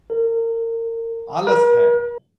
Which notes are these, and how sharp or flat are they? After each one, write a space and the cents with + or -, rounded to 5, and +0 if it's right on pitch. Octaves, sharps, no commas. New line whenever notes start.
A#4 -30
A#4 +45